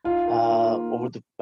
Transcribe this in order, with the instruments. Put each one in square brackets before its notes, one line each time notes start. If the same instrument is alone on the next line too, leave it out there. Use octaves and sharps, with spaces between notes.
[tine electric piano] D#4 [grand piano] F4
[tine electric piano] A#4
A#3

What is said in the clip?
uh, over the